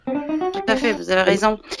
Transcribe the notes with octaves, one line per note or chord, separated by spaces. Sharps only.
C4
D4
D#4
F#4
G4
C4
D4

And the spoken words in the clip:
Tout à fait, vous avez raison.